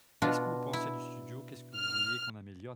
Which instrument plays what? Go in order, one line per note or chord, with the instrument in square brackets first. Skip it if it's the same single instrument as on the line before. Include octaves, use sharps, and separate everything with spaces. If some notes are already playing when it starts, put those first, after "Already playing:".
[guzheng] B2 D4 F4
E4
[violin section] F6